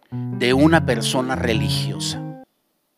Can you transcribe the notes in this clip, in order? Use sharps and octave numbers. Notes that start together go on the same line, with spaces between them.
B2
G3
F2
C#3
A3
E3
F2
C#3
G2
D#3
C4